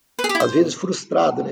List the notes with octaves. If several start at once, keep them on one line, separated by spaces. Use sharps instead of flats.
B4
G#4
G4
E4
C5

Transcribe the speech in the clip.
às vezes frustrado, né?